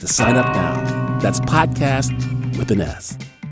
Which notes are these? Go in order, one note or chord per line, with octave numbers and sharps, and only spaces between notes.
B1 C3 F#4 D#5 A#5